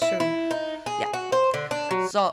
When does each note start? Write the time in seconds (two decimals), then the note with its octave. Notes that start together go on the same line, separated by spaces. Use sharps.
0.02 E4
0.20 E4
0.51 D#4
0.86 G#4
1.13 F#4
1.32 C5
1.54 D3
1.71 D4
1.91 F#3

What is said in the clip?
Schön. Ja.